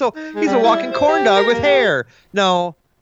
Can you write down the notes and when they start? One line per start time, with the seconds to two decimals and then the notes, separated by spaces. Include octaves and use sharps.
0.15 D#4
0.35 G#3
0.47 G3
0.64 E4
0.90 C5
1.08 G4
1.36 A#4
1.53 A#3
1.65 G4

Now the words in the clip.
a he's a walking corn dog with hair." No,